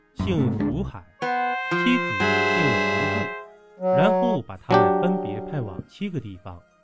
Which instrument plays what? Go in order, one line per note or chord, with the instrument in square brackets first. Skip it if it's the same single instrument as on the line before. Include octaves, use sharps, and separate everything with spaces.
[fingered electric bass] D#1 G#1 F#2
G#2 C3 A3
D2 G#3 B3 D4
C2
[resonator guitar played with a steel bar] B3 [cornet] C5
[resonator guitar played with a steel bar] F3
[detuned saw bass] G2 [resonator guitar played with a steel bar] F#3 [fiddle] G#4 E5
[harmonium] F#3
[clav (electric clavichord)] F#3 D4 G4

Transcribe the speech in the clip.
姓福海，七子姓福柱，然后把他们分别派往七个地方，